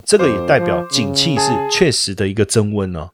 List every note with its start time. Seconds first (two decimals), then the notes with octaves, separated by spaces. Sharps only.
0.19 F2 C5 D6
0.59 F3
0.93 C#3
1.37 G#4 G#5 A5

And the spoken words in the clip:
这个也代表景气是确实的一个增温哦。